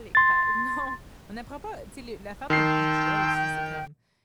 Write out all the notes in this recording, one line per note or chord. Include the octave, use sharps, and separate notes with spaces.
C6 A6
D#3 G5 A5 C6 E6 C7